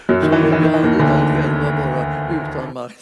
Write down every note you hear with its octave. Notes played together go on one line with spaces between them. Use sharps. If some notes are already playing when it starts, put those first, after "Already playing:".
F#2 F#3
D#3
E3
D#3
E3
D#3
E3
D#2 D#3
D2 D3